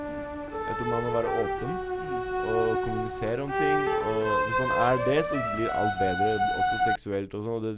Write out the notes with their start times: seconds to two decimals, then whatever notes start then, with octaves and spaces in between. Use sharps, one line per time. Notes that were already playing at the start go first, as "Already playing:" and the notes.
Already playing: D4
0.52 A4
1.26 G4
1.63 F#4
3.50 G4
3.86 A4
4.24 C5
4.98 D5
5.35 E5
5.73 F#5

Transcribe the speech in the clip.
Mm. Jeg tror man må være åpen Mm. og kommunisere om ting. Og hvis man er det, så blir alt bedre, også seksuelt og sånn, og det,